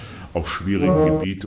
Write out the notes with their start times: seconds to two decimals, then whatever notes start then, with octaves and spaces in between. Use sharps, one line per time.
0.80 D3
0.85 F#3
0.90 D#3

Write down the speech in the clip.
auf schwierigem Gebiet.